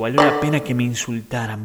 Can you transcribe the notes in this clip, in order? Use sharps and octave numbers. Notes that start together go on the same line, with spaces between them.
D3 D#3 D5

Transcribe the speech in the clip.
Valió la pena que me insultaran.